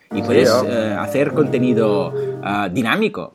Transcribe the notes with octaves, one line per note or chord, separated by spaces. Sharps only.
G#2 F3 A#3 D4 A#4
C5
D#5
D#5
D5
D#5
D5
C5
C3 F3 A#3 D#4 A#4
G#4
G4
D#4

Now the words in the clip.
y puedes sí, uh, hacer contenido uh, dinámico.